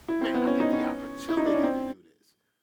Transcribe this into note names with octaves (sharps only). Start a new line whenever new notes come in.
E4
C4
B3
C#4
D#4
C#4
E4
D#4
D4
C#4
C4